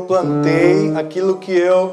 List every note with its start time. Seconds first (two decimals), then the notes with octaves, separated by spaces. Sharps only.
0.22 D3
0.57 D#3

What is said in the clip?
plantei, aquilo que eu